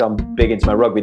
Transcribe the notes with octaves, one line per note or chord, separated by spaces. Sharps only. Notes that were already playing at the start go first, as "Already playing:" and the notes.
A#3
A3
C4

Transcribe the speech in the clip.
I'm big into my rugby.